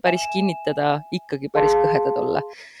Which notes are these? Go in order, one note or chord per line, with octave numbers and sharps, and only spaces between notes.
E5 G#5 E7
G#4 F5 A5 C6